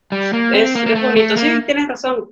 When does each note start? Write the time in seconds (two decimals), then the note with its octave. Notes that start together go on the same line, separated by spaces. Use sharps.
0.12 G3
0.33 A#3
0.54 C4
0.75 A#3
0.86 A#3
0.95 A3
1.16 A3
1.37 A#3